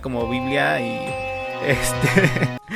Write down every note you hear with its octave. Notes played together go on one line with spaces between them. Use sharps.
C4
B2 B3 D#5